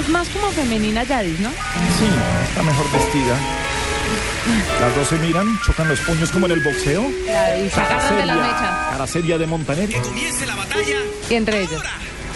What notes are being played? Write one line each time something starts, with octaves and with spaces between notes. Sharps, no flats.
G5 G#5 D#6 F#6
F3 A3 A#3 F4
D#1 D2 G#4 D6
A#2 F#6 D#7
F2 C#5 F#5 G#6 E7
C5 E5 G#5 C#6 F#6
C5 B5
A3 C4 A#4
G#4 A4 G#5
C#5
D#3 E4
F#4 G4 A4 D5 E5 C6
D6
F6
G6
F6
F6
F4
G#6
F#4
D#7
F#4
E5
B4
A4 D5 F#5
B3 D#4 G5 G#5
D#6
B2
G#4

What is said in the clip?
Es más como femenina Yadis, ¿no? Sí, está mejor vestida. Las dos se miran, chocan los puños como en el boxeo. Claro, y se Cara agarran de las seria, mechas. Cara seria de Montaner. Que comience la batalla. Y entre ellos.